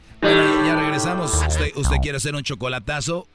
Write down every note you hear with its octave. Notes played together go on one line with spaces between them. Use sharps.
A2 G3 D#4
D#2
C2